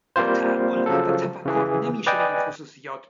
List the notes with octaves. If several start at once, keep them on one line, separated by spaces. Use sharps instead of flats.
G3 A#3 C4 F4 C5
C#3 F3 F#3 A4
C#3 E3 G#4
B4 D5 D#5 G5 G#5